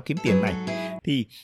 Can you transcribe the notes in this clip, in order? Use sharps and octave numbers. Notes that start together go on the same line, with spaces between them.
A4
G#2 F#3 G#4 B4
F#4 A4
E4 G#4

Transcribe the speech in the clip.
kiếm tiền này. Thì